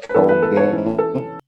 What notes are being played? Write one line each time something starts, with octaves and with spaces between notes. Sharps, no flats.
B4
E3 B3 E4 A4
B4
A4
C#5
E3 C#4 E4
A4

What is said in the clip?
que alguém,